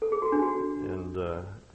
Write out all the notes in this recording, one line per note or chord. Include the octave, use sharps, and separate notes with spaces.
A4
G#4
F#4
D4
F#4